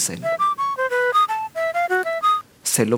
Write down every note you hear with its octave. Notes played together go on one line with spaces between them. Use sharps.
E5
D6
C#6
C5
B4
D#6
A5
E5
F5
F#4
E5
D#6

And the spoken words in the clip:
selv. Selv